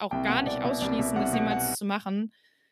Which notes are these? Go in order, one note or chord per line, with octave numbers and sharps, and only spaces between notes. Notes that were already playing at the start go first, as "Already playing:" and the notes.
C2 G5
B2 F#5
C2 D5
B2 E5
C2 D5
B2 E5
C2 F#5
B2 F#5
F#5